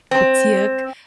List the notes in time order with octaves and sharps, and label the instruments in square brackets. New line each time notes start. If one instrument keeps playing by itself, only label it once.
[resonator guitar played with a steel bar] C4